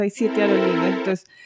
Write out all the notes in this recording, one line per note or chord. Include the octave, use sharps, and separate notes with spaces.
C4 E4 A4 A#4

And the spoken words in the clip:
hay siete aerolíneas, entonces